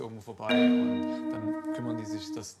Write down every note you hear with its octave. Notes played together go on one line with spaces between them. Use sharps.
B3 A#4 D#5
D#4